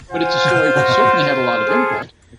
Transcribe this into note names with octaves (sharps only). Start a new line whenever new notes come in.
F4 C5 F#5 G#5
F#4 G6
C6
G#4 A4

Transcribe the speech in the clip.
But it's a story that certainly had a lot of impact.